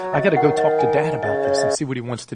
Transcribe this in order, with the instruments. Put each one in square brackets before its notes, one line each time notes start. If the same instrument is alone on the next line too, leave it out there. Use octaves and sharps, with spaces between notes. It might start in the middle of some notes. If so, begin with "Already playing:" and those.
Already playing: [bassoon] F#3
[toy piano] D#5
[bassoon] D#3 [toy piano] F#5
[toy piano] D#5
G#5
[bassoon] C#3 [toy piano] D#5
[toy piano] C#5
D#5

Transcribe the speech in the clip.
I got to go talk to dad about this and see what he wants to